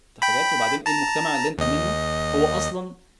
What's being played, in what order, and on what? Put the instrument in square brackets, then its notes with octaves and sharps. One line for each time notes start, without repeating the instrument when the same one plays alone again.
[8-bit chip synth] G5 B5
A5 A#5
D#2 D#5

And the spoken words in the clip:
حاجات وبعدين إيه المجتمع اللي أنت منه هو أصلا